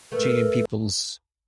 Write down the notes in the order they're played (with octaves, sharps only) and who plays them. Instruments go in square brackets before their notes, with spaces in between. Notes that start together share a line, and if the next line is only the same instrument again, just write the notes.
[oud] A3 B3 [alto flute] A#4